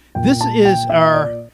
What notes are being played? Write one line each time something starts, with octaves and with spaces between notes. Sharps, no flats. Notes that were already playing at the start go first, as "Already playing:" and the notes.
A#2 G5
A5
G5
E5
D5